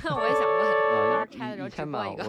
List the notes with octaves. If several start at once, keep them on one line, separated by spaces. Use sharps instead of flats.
A4 C#5 D5